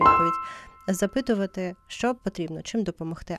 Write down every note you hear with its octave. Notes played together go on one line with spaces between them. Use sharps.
C6 E6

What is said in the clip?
відповідь. Запитувати, що потрібно, чим допомогти,